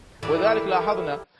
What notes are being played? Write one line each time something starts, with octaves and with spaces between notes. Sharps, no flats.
E3 G3 E4 G4 A4 A#4 D5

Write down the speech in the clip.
وذلك لاحظنا